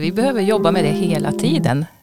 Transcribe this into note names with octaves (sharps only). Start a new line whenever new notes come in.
G3
G3
G4
G#3
F4
F4
G3
G3
E3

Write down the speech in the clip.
Vi behöver jobba med det hela tiden.